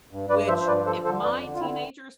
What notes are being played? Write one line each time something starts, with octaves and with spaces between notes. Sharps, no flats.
G2
G2 B4 D5
F3 C5 E5
C5
G2 B4 D5
F3 A4 C5
D3 A4 C5
F2 B4 D5
D3
F4
D3 C4 E4